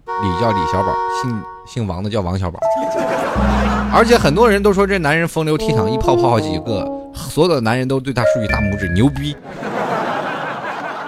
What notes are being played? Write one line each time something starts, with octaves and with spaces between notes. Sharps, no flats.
F#4 A#4
E5 A5
B1 G#3
A3
F4
D#3
C#4
C#5 D#5 F6
C#2 A6 D7
G#6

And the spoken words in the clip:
李叫李小宝，姓姓王的叫王小宝。而且很多人都说这男人风流倜傥，一泡泡好几个，所有的男人都对他竖起大拇指，牛逼，